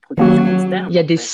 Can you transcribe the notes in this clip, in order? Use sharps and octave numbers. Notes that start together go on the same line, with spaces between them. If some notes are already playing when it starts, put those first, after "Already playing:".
D#3 F#3 A#3 C#4 F#4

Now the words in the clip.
productions Il externes, y a des fait.